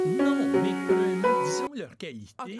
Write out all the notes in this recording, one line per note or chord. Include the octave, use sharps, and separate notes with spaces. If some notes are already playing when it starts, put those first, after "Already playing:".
Already playing: F#4
C#4
F#3
F#3
B4